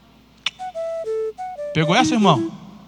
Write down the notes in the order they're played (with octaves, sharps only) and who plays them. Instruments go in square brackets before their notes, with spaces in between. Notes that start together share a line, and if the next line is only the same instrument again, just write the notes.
[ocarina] F#5
E5
A4
F#5
D5
D5
D#4
G4
E4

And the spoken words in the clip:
Pegou essa, irmão?